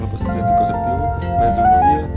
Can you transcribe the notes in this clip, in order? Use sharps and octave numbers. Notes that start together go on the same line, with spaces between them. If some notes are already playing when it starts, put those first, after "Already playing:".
F5
F5
F#5
G#5